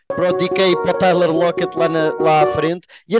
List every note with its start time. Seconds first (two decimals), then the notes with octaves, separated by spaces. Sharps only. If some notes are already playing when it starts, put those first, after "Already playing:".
0.10 C#5
0.31 F#4 C#5
0.51 F#4
0.73 A#4
0.94 C#5
1.15 C#5
1.36 F#4
1.57 F#4
1.77 F#4
1.99 A#4
2.20 F#4
2.41 F#4 D5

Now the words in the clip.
para o DK e para o Tyler Lockett lá, na, lá à frente, e a